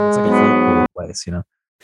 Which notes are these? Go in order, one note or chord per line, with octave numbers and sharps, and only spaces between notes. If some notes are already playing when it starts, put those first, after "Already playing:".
Already playing: G#3
G#2 F#3 B3